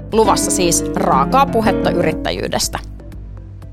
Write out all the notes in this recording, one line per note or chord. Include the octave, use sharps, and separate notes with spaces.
C4 D4 E4
G#3
D#3
D#3
G#3
F3
C4
C3
A#3 C#4 D#4
F3
A#2